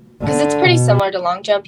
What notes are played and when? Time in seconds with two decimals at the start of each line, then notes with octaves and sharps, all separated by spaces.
0.23 D3
0.67 B2